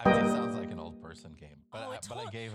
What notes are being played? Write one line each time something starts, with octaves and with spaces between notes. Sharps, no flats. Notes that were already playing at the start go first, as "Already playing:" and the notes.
G3 A#3 G4 B4 D#5 G5